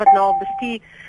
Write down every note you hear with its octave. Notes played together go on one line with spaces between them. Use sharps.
G5